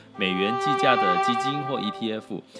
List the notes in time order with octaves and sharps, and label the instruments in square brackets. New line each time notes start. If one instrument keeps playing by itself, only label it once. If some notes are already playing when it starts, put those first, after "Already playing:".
[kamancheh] G4